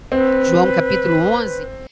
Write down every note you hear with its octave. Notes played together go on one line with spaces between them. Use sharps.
C4 B4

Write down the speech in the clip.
João capítulo 11,